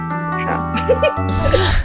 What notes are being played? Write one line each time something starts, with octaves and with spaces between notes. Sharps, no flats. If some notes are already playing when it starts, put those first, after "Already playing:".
Already playing: E2 G4 A4
D4
F#4
G3
A4
D4
F#2 E5
E4